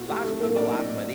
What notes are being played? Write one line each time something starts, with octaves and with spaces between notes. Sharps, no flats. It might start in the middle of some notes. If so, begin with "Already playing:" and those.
Already playing: A2 C4 F#4
A3 G4
A3 A4
A2 A#3 A#4
D4 D5
A2 D#4 D#5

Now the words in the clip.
lachma. They